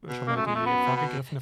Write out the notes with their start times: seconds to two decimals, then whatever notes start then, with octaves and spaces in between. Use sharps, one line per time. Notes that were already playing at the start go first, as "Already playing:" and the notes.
0.08 B2
0.27 F#2 A#3
0.37 A3
0.47 F2 G#3
0.55 A3
0.66 F#2 B3
0.85 B2
0.97 B3